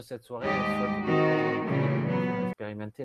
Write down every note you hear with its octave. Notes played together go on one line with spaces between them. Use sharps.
D#2 G#2 G3 G4 D#5
D#3 C4 D#4 F#4
A#2 C#3 E3 G3 A3
F#3 B3